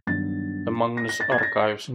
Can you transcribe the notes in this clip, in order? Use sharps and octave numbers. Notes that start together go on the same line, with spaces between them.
G2 D#3 F#3 B3 D4 A6
A#6
A#6
A6
G#6
A6
A#6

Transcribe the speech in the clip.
The Magnus Archives.